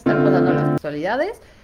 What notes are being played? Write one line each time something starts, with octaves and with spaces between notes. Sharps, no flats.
D3 A3 C4 F4
D3 A3 C4 F4